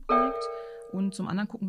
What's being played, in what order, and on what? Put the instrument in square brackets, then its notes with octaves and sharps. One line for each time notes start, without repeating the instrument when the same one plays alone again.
[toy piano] A4 A#4 C#5 D5 E5 G5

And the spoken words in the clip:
Projekt. Und zum anderen gucken